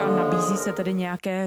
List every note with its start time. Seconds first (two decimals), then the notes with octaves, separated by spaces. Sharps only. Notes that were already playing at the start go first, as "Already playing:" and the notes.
Already playing: D#2 D3 F3 G#3
0.30 G#4
0.54 A#4